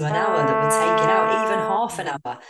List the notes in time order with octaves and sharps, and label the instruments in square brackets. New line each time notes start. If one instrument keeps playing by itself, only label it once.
[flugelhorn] A3